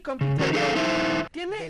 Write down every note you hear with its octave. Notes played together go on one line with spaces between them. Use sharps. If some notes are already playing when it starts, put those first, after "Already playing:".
C#3
D#3 C#4 F#4 G4 A#4 C5
D#4 G#4 A4 F5
D#4 E4 C5 E5